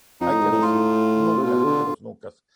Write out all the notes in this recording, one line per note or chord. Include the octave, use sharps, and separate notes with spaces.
F2 D#4
A2
G#2
A2
F4
C3
B2 F4
D3